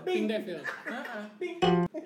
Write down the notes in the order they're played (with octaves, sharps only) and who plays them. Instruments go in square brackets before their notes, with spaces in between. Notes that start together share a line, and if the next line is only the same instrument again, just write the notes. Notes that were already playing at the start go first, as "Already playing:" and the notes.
[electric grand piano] F3 [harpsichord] F#4 G4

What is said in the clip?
Pink Devil. Heeh.